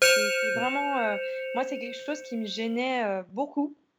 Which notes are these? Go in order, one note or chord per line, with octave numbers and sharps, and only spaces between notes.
C5 G6 C#7 E7 F7